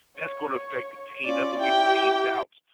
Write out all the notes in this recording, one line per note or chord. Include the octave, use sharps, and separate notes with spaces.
C#5
C#4 F4 D5
E4 G4 G5